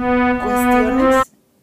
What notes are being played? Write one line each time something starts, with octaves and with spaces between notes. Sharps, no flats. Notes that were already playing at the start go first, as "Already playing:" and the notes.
Already playing: B3
B3
C4